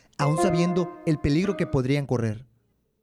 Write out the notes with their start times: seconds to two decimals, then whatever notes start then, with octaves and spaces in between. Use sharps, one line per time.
0.21 C5
0.38 F4
0.42 D#4
1.44 D4
1.49 D#4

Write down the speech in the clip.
aún sabiendo el peligro que podrían correr.